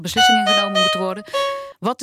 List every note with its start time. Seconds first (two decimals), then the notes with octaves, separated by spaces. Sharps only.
0.17 F#5
0.46 D#5
0.75 D#5
1.34 C#5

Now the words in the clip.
beslissingen genomen moeten worden. Wat